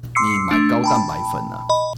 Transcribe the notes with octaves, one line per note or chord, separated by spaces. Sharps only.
C6 D6 E6 C7 C#7
A3 D4
G5 A5 B5
D#5 B5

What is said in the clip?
你买高蛋白粉呢、啊，